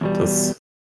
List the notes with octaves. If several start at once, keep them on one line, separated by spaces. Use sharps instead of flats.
E2 B2 G3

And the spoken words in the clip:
Das